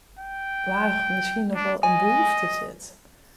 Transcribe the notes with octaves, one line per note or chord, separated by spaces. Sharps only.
G5
D4
D#5 G#5